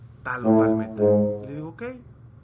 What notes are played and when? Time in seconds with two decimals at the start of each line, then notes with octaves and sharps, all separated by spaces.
0.44 A2
0.98 G#2